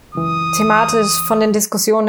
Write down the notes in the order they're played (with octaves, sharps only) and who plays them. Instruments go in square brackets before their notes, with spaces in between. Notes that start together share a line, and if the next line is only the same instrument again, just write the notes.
[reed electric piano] C#2 F#2 E3 [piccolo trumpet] D#6